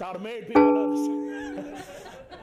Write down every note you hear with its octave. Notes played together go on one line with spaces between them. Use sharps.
D4 G#4 B4 A5